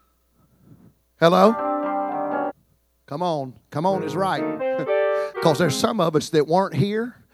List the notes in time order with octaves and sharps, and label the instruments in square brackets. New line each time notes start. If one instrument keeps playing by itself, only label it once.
[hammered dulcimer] D4 G4 F5
C4 G4
G3 C6
D3 D#3
B2 C#4
[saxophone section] G#2 D#3
D3 D#3 F#3 A3 A#3 D#4
C4 C5
G4 A4 D5
F#4 G4 A#4
G#3 C4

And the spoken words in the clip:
Hello? Come on. Come on is right. Because there's some of us that weren't here,